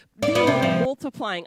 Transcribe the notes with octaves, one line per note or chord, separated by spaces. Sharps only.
D5
B3
C3
F3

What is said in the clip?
they were multiplying.